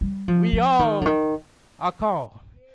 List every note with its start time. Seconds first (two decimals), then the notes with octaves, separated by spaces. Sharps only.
0.01 G3
0.28 F3
0.53 F3
0.79 D#3
1.01 D3
1.06 D#3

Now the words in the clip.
We all are called.